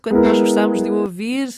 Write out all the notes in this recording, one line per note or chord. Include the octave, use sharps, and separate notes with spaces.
G#3 B3 E4 A#4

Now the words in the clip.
quanto nós gostámos de o ouvir.